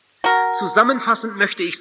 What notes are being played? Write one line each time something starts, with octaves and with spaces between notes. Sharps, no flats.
F#4 A#4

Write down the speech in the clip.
Zusammenfassend möchte ich